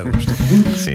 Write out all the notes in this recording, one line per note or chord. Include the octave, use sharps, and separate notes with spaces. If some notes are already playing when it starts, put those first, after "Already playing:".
A#2
B2
B2
G#3
F#3